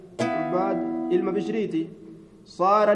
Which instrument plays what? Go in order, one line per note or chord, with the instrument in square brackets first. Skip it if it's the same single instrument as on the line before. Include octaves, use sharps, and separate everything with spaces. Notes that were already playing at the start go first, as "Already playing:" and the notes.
[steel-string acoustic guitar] B3 E4 E5 F5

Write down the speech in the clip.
عباد المبشريتي صار